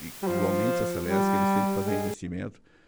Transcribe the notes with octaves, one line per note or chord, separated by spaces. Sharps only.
G3
F3
G3
G#3